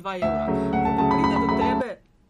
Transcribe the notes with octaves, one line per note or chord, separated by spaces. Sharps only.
D2 E5
C#3 F#3 A3
D2 F#5
A5
C#3 F#3 A3 A5
B5
D2 B5
B5
C#3 F#3 A3 B5
A5